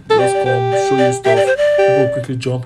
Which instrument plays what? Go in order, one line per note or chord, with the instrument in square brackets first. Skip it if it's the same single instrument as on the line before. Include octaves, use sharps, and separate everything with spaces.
[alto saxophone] A4
[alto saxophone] G4 [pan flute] D5
[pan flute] D5
[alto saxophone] G4 [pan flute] C5
[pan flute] D5
D5
[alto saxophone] G4 [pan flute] E5
[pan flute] D5
C5
D5
[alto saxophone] G4